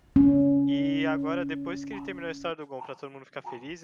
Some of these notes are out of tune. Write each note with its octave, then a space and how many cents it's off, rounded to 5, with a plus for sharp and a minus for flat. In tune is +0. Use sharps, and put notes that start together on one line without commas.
C#4 +20